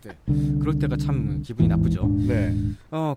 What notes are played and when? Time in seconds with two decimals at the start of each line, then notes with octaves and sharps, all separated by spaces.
0.28 C2 D3
1.60 A1 E2 G#2 E3
2.01 D#1 G#2 C#4 D4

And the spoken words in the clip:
때. 그럴 때가 참 기분이 나쁘죠. 네. 어,